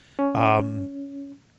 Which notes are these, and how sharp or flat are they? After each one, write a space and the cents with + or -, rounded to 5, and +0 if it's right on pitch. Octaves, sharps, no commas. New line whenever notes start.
C#4 +10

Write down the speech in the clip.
Um,